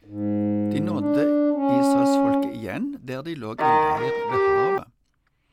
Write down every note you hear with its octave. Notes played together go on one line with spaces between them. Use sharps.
G#2
D4
C#4
D#3
A#4
G4